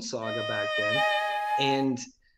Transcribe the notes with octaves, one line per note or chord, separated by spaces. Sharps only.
D#5
G#5